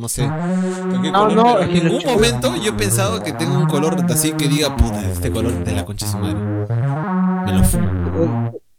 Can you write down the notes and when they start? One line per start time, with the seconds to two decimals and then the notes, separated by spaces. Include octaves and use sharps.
0.19 C#3
0.29 D#3
0.39 F3
0.49 F#3
1.53 F3
2.04 D#3
2.17 C#3
2.30 B2
2.43 B2
2.57 A#2
2.73 G#2
2.91 A#2
3.07 F#2
3.20 G#2
3.33 A#2
3.46 C#3
3.59 D#3
3.73 F#3
3.85 F#3
3.99 F3
4.10 D#3
4.63 C#3
4.76 A#2
4.89 G#2
5.02 F#2
5.14 F2
5.40 F2
5.66 F2
6.01 G#2
6.69 A#2
6.82 C#3
6.96 D#3
7.03 G#3
7.08 F#3
7.73 F3
7.85 F#2
7.98 F2
8.12 F#2
8.24 A#2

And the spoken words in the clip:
no sé. Cualquier No, color, no, pero es que en ningún momento yo he pensado que tenga un color así que diga, puta, este color de la concha de su madre. Me lo fumo. Eh,